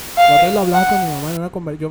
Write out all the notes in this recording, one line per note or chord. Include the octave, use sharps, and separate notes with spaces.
F5
F#5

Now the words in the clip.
La otra Sí. vez lo hablaba con mi mamá en una conversación.